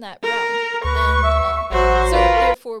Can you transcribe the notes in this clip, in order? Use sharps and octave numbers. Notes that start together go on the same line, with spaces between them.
A#4
D2 B4 C#6
E5
A1 F#3 F#4 C5
F4 A#4 B4